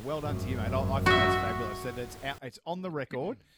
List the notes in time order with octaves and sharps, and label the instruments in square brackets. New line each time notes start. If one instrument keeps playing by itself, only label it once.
[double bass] G#1 F#2
[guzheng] F#4 E5